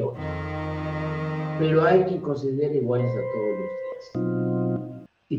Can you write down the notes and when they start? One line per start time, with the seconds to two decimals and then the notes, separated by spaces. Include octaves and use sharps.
0.15 F2 D#3
2.99 B4 C5
4.15 B2 F#3 C4 D#4 F4